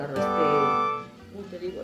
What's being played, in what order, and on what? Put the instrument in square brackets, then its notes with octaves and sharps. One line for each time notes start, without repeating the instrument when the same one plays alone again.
[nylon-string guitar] G3 [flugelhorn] B3 [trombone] A4 [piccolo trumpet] D6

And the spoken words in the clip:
este ¿cómo te digo?